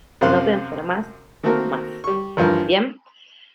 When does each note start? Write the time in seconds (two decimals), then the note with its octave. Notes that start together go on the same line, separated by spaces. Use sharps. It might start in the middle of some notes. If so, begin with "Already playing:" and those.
0.21 F#2 C3 C5 F5 C6 F#6
1.43 D#3 A3 A#3 C4 F#4 A#4
2.04 G3 C#6
2.37 A1 G2 F3 A#4